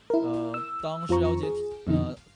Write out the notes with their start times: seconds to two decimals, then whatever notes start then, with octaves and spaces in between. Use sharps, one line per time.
0.10 E4 A#4
0.54 E6
1.09 F2 F4 C5 A#5 C#6
1.43 G#4
1.87 F2 B2 D3 D#4